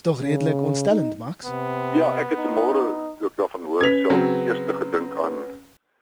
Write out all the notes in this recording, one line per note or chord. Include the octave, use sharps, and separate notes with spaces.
C#3
D#4
C3 B3
D#4
C#4 B4 G#6 B6 F7
C#3 F#3 C4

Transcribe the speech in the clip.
tog redelik ontstellend, Max? Ja, ek het môre ek daarvan hoor self eers gedink aan